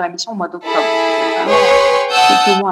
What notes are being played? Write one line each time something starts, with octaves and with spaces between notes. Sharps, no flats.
E4 G#4 A4 B5
G#4 B4 C#5 G5 C6 C#6
F#5 A5 D#6 E6 G6